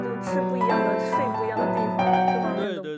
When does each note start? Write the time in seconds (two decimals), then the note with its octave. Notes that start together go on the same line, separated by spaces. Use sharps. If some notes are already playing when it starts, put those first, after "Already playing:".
Already playing: B2 G3 B3
0.27 F#3
0.61 B5
0.69 A3 C4 E4 A5
1.13 A2 B5
1.34 A5
1.56 F#3 B3 E4 A5
1.77 A5
1.99 F#3 G5
2.06 F#5
2.13 G5
2.28 G5
2.43 C4 E4